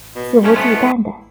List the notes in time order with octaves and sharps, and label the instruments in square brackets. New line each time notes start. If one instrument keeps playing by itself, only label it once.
[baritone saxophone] B2
[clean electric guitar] G2 F3 C#4 [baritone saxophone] A3
[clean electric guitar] G#3 A3 B3 [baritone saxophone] C4
[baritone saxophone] E3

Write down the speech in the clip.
肆无忌惮地